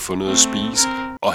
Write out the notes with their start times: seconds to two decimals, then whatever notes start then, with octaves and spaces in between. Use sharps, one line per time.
0.25 A3 C4
0.76 C4 A#4